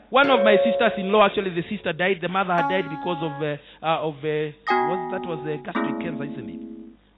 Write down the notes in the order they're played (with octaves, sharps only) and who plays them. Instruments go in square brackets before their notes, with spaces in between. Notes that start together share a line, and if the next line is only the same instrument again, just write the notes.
[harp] F#4 A4 C5 C#5 F5
[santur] C#4
[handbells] B3 F#4 G5 G#5 D#6 A#6
A3 A#3 C4 E4 G#4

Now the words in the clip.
one of my sisters-in-law, actually the sister died, the mother had died because of, uh, uh, of uh, was, that was uh, gastric cancer, isn't it?